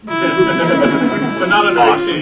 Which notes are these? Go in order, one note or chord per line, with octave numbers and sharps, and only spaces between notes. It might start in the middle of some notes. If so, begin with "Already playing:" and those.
E4
E4
F4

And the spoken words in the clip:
but not under Boss 18.